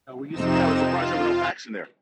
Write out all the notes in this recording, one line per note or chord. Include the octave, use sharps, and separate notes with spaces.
F2 C3 C4 D#4 E7
F4